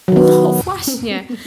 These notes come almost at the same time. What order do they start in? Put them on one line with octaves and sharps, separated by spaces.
F#3 D#3 B3